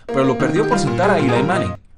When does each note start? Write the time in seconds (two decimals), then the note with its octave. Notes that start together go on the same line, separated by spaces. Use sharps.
0.09 A#3
0.24 A#3
0.40 D#3
0.56 D#3
0.63 G4
0.71 G3 F4
0.87 A#2
1.03 G3 G#4
1.19 A#2
1.29 G#4
1.35 G3 A#4
1.51 A#2 D#5